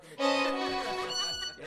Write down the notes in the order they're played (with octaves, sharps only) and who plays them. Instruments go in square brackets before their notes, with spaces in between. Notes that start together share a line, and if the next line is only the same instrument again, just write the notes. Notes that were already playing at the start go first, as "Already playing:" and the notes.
[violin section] C#4 B4 C5 D#5 A5
F#4 B4
F#6